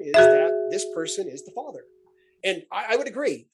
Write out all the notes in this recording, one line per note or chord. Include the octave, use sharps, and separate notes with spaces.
F#4 G#4 E5